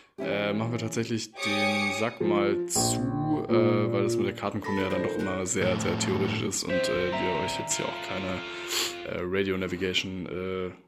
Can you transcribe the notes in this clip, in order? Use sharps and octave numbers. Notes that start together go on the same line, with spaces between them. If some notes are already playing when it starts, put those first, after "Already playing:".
E3 C#4 E4 G4
G4 C#5 G#5 D6 D#6 C#7
F3
A#1
A#2
A4 A5 B5 A#6
G2 D4
F2 A#2 D#3 C5
B3 F#4 A#4
F2 A2
A2 C5 E5
D3 C4
C#4 E5 A#5
F4 A4